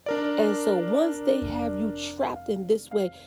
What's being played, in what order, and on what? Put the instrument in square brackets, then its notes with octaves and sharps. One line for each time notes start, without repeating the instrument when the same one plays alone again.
[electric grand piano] D4 A#4 D5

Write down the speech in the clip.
And so once they have you trapped in this way,